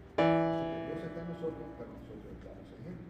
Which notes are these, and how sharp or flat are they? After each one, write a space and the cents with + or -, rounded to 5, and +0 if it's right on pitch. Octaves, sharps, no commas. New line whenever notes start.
E3 +0 D5 +0